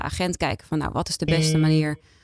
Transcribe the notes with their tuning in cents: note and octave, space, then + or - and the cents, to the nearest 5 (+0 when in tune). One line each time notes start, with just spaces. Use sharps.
D#3 +15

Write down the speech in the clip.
agent kijken van nou, wat is de beste manier